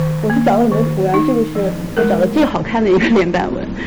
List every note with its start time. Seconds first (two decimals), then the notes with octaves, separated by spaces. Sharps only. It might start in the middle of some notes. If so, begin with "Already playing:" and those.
Already playing: D#3
0.30 A#3
0.71 D#3
1.14 D#4
1.55 F3
1.97 G#3 A#4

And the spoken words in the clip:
我是找了很多图，然后这个是我找的最好看的一个连瓣纹，